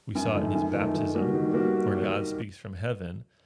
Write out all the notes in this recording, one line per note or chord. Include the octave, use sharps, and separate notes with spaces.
F#2
D#3 A3
F#2
D#3 A3
D#3
G3 A#3 F#4
D#3
G3 A#3 F#4